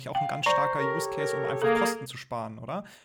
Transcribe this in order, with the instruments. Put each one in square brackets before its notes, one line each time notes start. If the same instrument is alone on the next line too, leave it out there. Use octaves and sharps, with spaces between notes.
[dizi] F5 [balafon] G5
[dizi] C5 [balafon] D5 [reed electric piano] A#5 C#6
[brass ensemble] G4 A4 C#5 [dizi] A#4
[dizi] A#4
[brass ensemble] A#3 [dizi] G#4 [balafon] A4